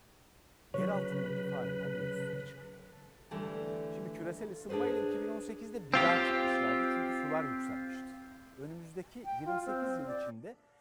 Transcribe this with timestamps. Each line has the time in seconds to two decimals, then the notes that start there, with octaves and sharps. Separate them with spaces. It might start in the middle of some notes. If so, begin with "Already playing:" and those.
0.74 C#3 F#3 B4 C#5
3.31 D3 E3 G3 A3
4.69 D4 G#4 A4 B4 C5
5.94 C4 F4 G4
9.25 G5
9.46 F4
9.66 C4
10.07 D5